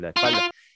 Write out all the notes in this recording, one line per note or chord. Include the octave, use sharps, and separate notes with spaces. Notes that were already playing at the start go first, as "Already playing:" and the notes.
F4
D#4
F4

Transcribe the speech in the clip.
la espalda,